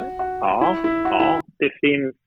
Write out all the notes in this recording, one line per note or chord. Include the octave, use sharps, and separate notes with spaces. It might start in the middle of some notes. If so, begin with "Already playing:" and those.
Already playing: F#4
F#4
E4
E4
F#4
E4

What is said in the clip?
Uh, ja, ja, det finns.